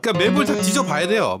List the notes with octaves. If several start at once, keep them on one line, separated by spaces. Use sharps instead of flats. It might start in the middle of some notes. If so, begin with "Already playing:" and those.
F3
F#3
G#3
G#3
F#3
F3